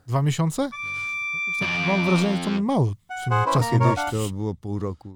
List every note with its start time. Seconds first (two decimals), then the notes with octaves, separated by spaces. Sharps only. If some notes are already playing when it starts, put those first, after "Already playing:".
0.73 D6
1.62 F2
3.10 F#5
3.31 G#4 C5 F#5
3.46 C#4 E4 B4 C5
3.61 A#3 A#5
3.80 A#4 C#5
3.97 D4 F5 F#5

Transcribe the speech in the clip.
Dwa miesiące? Jakoś tak mam wrażenie, że to mało w sumie A czasu na... kiedyś to było pół roku.